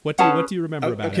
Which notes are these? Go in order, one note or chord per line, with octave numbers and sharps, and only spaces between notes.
C#4 G#4 B4 F#5 A5